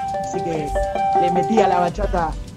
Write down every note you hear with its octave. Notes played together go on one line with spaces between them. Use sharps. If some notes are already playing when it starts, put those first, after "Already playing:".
Already playing: G5
D5
G4
G5
D5
G5
G4
G4
G4